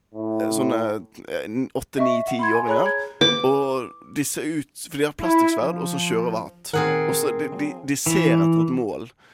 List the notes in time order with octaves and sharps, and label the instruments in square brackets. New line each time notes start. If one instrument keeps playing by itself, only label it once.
[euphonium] A2
[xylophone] D#5 E5 C#6
F#5
B5 C6 G#6
G#5
G#4 C#5 A#5 B5 F#6
G#6
[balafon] B4 [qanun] D6
[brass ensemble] E4
F3
[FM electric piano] A#2 D#3 [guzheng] C4 G#4 F#5 [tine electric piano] A#4
[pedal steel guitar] E3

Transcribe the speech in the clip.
eh, sånne åtte-ni-tiåringer. Og de ser ut For de har plastikksverd og sånn sjørøverhatt. Og så de, de, de ser etter et mål.